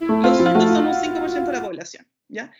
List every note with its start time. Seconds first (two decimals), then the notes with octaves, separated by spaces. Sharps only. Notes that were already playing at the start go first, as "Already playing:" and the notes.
Already playing: E4
0.09 A3
0.24 C4 F4
0.40 F3
0.46 F4
0.55 A3 F#4
0.70 F4